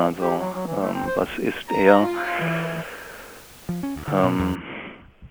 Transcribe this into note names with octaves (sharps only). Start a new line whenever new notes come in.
G4
F#3
F#3
E3
A3
C4
C5
A#5
F4
E3
F3
C#4
D2
D3
B2
E2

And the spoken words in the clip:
Also ähm, was ist er? Ähm,